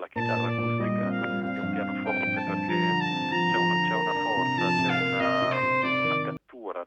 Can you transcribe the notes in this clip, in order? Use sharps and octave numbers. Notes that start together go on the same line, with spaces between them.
A#2 A5
A#2
D5
A#2
G3 D#5
C4
F5
G3
C4 F5
G2
F5
C4
C4 G5
G2
A5
G2
F3 A#5
D3
A5
C4
F3 A#5
F3
D3
A#3
D4
C3
F3 A5
C3
F5
A#3
C3 D#5
C3
C5
C3
C3 D5
D#3